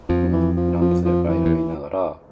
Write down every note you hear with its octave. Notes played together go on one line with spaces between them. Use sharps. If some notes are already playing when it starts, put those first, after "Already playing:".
F2 F3
E3
F3
F3
F3
E3
E2